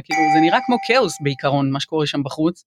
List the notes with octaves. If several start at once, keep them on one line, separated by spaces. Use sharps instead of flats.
G5 B6 C#7